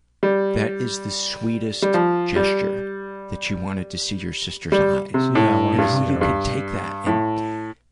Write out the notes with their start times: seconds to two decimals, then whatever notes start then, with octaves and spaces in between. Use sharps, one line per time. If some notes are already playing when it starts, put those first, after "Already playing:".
0.23 G3
1.82 G3
1.94 F3
2.36 G3
4.72 G3
5.14 C3
5.35 A2
5.78 G2
6.21 G2
7.07 A2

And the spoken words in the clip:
that is the sweetest gesture that you wanted to see your sister's eyes. Yeah, I wanted and to see her eyes. And how you could take that and